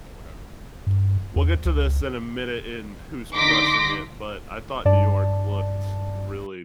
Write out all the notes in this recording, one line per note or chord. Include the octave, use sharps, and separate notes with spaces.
G2
E2
C#2
D3 D#4 C6 D6 A#6 B6
G2 D5 A5